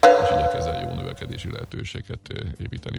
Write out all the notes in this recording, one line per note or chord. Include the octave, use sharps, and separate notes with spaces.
B4 C#5 F5